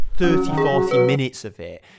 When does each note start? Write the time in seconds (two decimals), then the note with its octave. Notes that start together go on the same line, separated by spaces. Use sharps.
0.24 F#3 C#4
0.46 D#3
0.58 G#4
0.69 F#3
0.91 F#3 B4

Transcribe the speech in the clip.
30 40 minutes of it